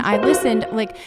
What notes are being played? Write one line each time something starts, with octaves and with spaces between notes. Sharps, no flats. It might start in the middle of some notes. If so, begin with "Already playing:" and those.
C5
F#4
F4
F4